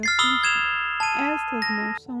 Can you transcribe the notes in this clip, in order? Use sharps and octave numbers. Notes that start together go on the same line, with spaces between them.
F6 A6 C7
B5 D#6 E6 G7
G#6 E7 F7
A5 D#7
A#6